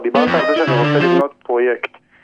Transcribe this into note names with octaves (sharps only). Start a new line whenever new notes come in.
B3
F2
D#5
E4
C#3
D3
F3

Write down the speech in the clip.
דיברת על זה שאני רוצה לבנות פרויקט.